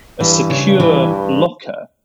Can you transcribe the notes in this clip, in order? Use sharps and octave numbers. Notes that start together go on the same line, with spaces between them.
G2 E3
C#3
G2
E3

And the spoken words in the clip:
a secure locker